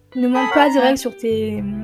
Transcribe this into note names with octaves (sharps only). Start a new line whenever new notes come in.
A4 G#5 B5 D#6
A#4 C#5 F#5
A#5
A#3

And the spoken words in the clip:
Ne monte pas direct sur tes,